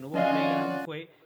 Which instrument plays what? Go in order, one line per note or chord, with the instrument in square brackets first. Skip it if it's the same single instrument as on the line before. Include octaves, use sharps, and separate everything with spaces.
[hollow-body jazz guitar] F2 D#5 F5 [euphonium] C#4 [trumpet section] F4 F#4 G#5 [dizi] D5